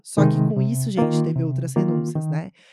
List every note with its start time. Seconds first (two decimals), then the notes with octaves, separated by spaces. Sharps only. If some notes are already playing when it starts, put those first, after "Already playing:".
0.18 C3 D#3 G#3 D#4
0.57 C3
0.97 D#3 A#3 F4
1.36 C3
1.76 D#3 A#3 F4
2.15 D#3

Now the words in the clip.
Só que com isso, gente, teve outras renúncias, né?